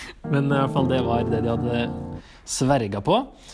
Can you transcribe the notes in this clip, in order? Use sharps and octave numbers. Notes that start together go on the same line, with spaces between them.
D#3 A#3
D#3 A3
F2 F3
G3
F2
A3
D3 A#3
A#3
D3
A#3
F2